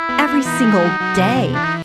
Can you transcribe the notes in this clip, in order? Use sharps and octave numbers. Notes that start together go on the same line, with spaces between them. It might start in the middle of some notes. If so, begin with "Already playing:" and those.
Already playing: E4
B3
B3
E3 D#4
G#3
F#3
F#3
C3
C3
E3 D4
D#4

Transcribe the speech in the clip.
every single day.